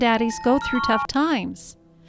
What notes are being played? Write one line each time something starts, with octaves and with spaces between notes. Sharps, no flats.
A5
A#6
A#5
F6
C#6
G#5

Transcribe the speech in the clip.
daddies go through tough times.